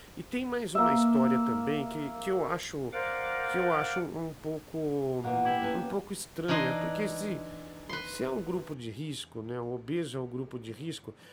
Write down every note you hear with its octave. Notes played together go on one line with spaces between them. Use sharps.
A#3 E5
A#4 C5 D5 F5 F#5 D6
B2 E3 A#3 F#5
E4 G4
B3 C#4 A5
E3 D4 D#4 D#5 C6
B4 C6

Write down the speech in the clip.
E tem mais uma história também que, que eu acho que eu acho um pouco um pouco estranha, porque se se é um grupo de risco, né, o obeso é um grupo de risco,